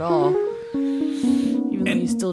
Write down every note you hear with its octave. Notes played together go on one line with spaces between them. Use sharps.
F4
F#4
G#4
A#4
C#4
D#4
B3
C#4
A#3
B3
B3
A#3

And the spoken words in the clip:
all. Even though you still